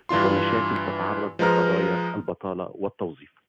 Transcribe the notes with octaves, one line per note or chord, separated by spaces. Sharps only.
G2 E3 D4 F4 C6
F3 G#3 B4 A#5 F6